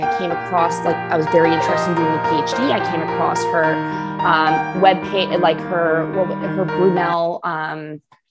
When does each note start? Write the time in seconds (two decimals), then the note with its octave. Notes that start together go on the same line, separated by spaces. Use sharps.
0.02 A#3 G5
0.30 A#2 G4
0.57 F3 A#4
0.85 A#2 G4
1.13 A#3
1.27 A#4
1.41 A#2 G4
1.53 A#4
1.60 C5
1.69 F3 D#5
1.97 A#2 A#4
2.24 A#3 A#4
2.52 A#2 C5
2.80 F3 G4
3.08 A#2 A#4
3.35 A#3 A#4
3.63 D#3 A#4
3.91 G3
4.19 D#3 A#5
4.46 A#3 G5
4.75 D#3
5.02 G3
5.30 D#3
5.58 A#3
5.85 D#3
6.13 G3
6.41 D#3
6.68 D#3 A#4
6.96 C4 G4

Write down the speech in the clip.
I came across like I was very interested in doing a PhD. I came across her um, web page, like her, what, her Brunel um,